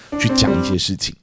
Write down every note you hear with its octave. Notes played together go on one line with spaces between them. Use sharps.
D4
C4
G3